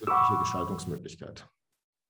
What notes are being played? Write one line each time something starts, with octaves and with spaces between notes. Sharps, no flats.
F#5 B5 C#6 D6 E6